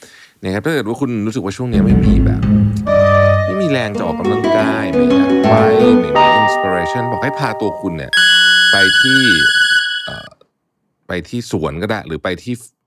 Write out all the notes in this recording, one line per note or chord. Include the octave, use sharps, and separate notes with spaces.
D3 G3
D3 E3
G#1 F2
E3
D#2 G#2
G2 D5 D#5
A#3
F#4
E4
C#4
B3
C#4
F#4
A2
A3
B3
G4 D#5 A#5
F#6 G#6